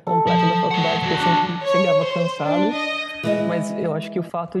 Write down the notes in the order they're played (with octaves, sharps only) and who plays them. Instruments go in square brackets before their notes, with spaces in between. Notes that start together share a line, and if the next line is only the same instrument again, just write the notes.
[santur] A4
[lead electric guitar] F3
[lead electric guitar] G#3 F#5 [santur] C#5
[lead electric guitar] E3 F#4
[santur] D4
[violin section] C#5
C5
D4
D#5
[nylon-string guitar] E3 G#3 D#5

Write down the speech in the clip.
completa da faculdade, porque eu sempre chegava cansado. Mas eu acho que o fato